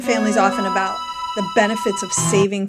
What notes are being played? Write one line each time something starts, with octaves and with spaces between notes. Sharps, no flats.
B3 C#5
B5 E6
B2 E3 C6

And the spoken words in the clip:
families often about the benefits of saving